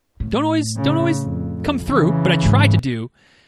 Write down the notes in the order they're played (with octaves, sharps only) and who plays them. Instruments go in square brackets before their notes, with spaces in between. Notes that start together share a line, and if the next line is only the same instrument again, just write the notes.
[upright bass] A2
[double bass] C#3
F2
C#3 E3
[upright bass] G#2 D#3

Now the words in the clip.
Don't always don't always come through, but I try to do